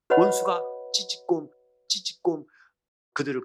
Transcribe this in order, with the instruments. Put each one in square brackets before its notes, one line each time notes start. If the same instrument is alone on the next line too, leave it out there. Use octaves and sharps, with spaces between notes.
[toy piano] F#4 B4 C#5 D#5 F#5 B5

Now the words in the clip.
원수가 찌찌꼼, 찌찌꼼 그들을